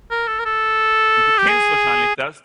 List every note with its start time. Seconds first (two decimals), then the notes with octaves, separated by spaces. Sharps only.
0.11 A#4
0.28 A4
0.39 A#4
0.45 A4
1.38 G4
1.49 G#4